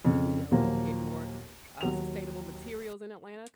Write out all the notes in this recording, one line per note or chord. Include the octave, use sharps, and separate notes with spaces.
F2 C#3
D#2 A#2 F3 F#3 A#3
D#2 F#3 F7